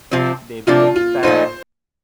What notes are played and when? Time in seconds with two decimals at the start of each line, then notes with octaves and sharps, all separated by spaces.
0.11 C3 F3 C4
0.67 C3 F3 A3 D4 F4
0.96 F4
1.23 A#2 F3 A3 D#4 C5